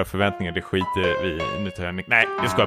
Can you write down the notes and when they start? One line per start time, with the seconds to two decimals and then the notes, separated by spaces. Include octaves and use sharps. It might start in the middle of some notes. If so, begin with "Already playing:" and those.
0.21 F4
0.81 B5
1.04 C5
1.40 C#5
2.22 G4
2.38 F#2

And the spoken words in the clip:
och förväntningar, det skiter vi. Nu tar jag, nej, jag skojar